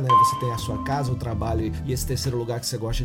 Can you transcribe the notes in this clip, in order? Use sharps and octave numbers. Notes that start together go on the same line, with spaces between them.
C6
C4
E1 D#2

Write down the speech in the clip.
né, você tem a sua casa, o trabalho e esse terceiro lugar que você gosta